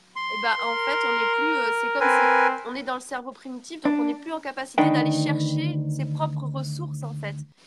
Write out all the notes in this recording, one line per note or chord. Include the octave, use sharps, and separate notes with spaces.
C6
A#4
C4 A#4 B4 G#5
D4
D2 D#3 D4 D#4 B4 G5